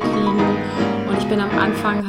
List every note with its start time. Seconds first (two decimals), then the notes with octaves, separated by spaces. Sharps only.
0.01 C#2 B2 A#3 D#4 C#6
0.13 C#6
0.27 B5
0.38 G2 D#3 G#3 B3 D#4 A#5
0.76 G#2 G3 A#3 C#4
1.13 C#2 B2 G#3
1.50 G#1 G2 E3 A#3 D#4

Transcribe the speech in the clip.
kriegen. Und ich bin am Anfang